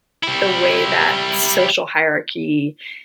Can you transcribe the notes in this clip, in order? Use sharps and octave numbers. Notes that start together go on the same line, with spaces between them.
G3 E4